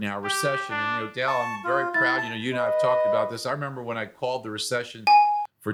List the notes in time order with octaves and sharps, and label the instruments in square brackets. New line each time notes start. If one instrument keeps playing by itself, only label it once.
[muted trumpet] G4
D4
[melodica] A5 C#6
F4
[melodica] E4 [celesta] A6
[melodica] A5
[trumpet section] B4 D#5
[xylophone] G#5